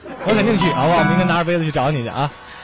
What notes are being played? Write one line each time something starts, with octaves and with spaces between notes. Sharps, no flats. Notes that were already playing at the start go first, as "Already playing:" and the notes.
E2 C3 G#4 C5
E5 B5
C#3 G3 E4 D5 F#5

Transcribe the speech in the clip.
我肯定去，好不好？我明天拿着杯子去找你去啊。